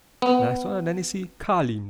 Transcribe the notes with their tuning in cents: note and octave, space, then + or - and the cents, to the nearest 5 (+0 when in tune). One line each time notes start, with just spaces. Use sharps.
B3 +15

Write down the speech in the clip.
Dann dachte ich so, ah, dann nenne ich sie Kalim.